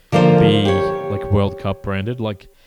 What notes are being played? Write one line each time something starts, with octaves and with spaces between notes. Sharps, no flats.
D3 F3 A#3 D4 C5
G4 C#5